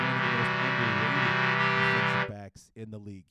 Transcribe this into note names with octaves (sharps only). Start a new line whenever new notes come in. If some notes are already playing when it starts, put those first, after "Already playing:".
Already playing: C3 E3 G3
F#4
F#4
G4